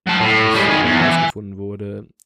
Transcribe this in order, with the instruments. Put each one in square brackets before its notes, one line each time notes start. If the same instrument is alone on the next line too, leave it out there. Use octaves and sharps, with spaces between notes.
[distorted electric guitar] F#3 A5
A2
G3 G#3
D#3 G#4
E2
E3